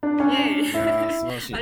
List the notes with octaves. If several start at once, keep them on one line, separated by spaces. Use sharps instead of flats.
D4
C#4
D4
E4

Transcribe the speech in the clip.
イェイいやー、素晴らしい あ。